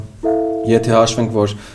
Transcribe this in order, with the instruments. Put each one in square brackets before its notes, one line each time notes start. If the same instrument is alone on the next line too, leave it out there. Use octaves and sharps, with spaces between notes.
[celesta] E4 A4 E5 F5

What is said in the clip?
եթե հաշվենք որ